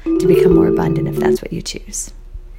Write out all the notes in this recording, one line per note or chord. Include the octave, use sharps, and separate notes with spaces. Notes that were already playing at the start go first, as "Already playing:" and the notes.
E4
D3 F#4
G4
F#4 A4
A3 E4 G4
E4
D3 E4
A3 F#4